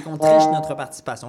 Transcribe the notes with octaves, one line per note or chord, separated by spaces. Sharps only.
D#3